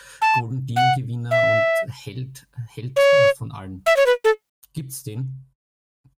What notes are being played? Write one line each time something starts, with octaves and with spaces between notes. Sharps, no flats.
A5
F#5
E5
C#5
E5
C#5
B4
A4